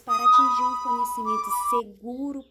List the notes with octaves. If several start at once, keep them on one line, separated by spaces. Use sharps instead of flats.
D#6
B5
D6
B5